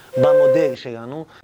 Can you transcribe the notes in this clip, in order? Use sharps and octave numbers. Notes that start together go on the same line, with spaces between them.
C5